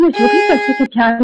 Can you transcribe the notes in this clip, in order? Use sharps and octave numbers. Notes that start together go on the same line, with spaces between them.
G#4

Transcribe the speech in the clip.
में जो भी करती थी ध्यान